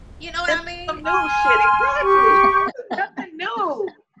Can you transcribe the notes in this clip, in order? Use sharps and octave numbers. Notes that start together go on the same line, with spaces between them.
G#5 C6 F6
G4 C#6